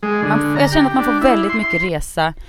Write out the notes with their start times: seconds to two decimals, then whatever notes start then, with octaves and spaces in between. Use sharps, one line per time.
0.03 G#3
0.22 D3
0.56 A#5
0.72 G4
0.98 D4
1.21 E4
1.49 C6
1.61 C6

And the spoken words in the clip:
Man, jag känner att man får väldigt mycket resa